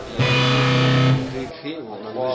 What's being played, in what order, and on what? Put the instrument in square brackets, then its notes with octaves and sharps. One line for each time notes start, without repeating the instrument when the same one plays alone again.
[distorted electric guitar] C3 B4